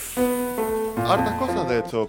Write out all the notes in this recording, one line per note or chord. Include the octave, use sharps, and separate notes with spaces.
B3
A3
A#2
F2
F3